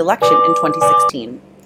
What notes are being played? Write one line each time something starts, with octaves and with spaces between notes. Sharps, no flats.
B4 D5 G#5 D6
B4 D5 G#5 D6